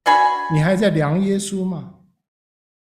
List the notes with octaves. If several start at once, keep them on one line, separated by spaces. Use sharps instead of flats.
D4 F#4 G#5 B5